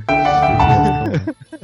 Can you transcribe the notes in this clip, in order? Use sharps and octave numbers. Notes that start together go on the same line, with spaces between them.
D3 E5 G5
D5 F#5
D2
E5 G5
D2
F#5 A5
D3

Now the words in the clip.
Sí, es cierto,